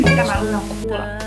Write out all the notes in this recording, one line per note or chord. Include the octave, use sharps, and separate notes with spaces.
E2 E3 C#5 D7